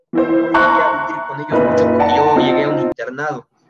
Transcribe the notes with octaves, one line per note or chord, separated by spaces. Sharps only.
E3 E4 C5
E5 A5 A#5 C6 C#6 F#6
F#1 A#2 D#4 B4 B5
D5 F#5 A5 A#5
C4 D#4 F4